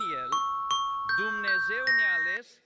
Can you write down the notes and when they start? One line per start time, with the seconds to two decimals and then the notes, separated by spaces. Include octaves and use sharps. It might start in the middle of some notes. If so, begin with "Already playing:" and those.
Already playing: E6
0.32 C#6
0.71 C#6
1.09 G6
1.48 G6
1.87 A#6